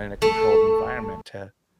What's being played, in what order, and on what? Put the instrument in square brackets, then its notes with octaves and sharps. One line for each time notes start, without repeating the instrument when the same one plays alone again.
[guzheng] A3